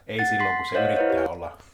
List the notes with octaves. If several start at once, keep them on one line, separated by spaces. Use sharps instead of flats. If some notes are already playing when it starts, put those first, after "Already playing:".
F#5 A6
C6 B6 C7
C5 C#5 D#5 F5 F#5
E4 B4 C#5
G4